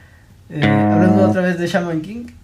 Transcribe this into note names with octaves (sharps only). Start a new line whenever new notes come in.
G#2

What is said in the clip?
Eh, hablando otra vez de Shaman King,